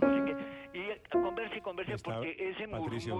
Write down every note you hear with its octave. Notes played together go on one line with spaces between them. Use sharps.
C#4
F4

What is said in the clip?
no sé qué. Y converse y converse está, porque ese Patricio, murmullo...